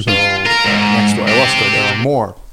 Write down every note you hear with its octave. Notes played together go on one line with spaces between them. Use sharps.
F4
A#4
G#2
C4 G4